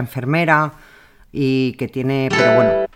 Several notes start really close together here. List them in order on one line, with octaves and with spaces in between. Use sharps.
G3 A4 E4 B4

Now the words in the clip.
enfermera y que tiene, pero bueno,